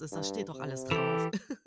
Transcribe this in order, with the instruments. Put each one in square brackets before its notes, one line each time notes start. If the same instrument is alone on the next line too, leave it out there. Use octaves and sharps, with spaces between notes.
[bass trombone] G2
C3
[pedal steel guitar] E3 G4 [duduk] A4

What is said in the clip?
ist, da steht doch alles drauf.